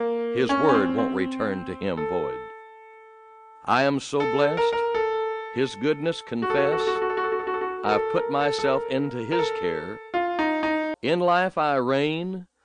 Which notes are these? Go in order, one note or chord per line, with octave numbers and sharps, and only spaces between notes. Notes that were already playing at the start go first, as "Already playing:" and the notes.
Already playing: A#3
C#4
C#4
C4
C4
A4
A4
A#4
A#4
A4
F#4
A4
F#4
A4
F#4
A4
F#4
A4
F#4
A4
F#4
A4
F#4
A4
F#4
A4
F#4
A#4
A4
A#4
A4
A4
A#4
A#4
A4
F4
D#4
D#4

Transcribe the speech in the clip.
His word won't return to him void. I am so blessed, His goodness confess. I've put myself into His care. In life I reign